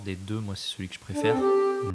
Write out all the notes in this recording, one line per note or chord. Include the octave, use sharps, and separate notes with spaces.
D4
A4
C4
G4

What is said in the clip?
des deux, moi, c'est celui que je préfère, Ouais.